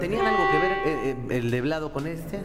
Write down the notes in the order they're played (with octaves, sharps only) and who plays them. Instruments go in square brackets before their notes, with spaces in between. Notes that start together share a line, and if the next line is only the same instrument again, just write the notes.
[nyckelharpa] F#4 G4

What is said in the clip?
¿Tenían algo que ver eh, eh, el de Vlado con este?